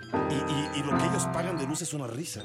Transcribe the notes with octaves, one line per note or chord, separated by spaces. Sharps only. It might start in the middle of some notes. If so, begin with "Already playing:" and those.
Already playing: G6
F2 D#3 G3
C2 C3 F3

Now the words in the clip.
Y, y- y lo que ellos pagan de luz es una risa.